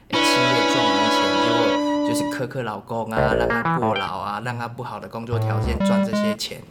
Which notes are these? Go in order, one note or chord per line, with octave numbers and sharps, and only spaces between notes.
C#4 D4 E4 B4 E5 B5
C#2
A#1
A#3
E3
A2
G5
A2
C#2
G3
G#3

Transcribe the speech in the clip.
哎，企业赚完钱，结果就是苛刻老公啊，让他过劳啊，让他不好的工作条件赚这些钱。